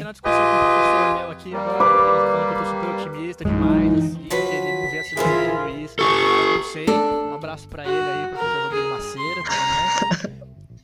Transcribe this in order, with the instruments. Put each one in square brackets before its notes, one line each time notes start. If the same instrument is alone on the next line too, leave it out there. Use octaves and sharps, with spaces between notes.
[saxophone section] F4 G4 G#4 B4 D#5
[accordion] G3 A#3
[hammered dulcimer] B4 D6
[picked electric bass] A#1 G#3 [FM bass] F#2 [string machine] E3 D#4
[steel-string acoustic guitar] F3 F#3 B4 [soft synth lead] B6
[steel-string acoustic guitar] E3 F3 E4 [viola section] F4 G#4 [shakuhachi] A#4
[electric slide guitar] G4 A4 [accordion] C#6
[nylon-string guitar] D4 A4
[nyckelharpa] F#4
A#4
G#4
C6
A#5